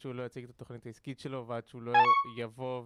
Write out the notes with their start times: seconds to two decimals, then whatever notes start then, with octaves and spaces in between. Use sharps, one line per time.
1.94 G#5
2.00 A5
2.05 C#6